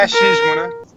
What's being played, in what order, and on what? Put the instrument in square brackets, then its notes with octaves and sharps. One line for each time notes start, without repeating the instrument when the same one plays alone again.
[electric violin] A#4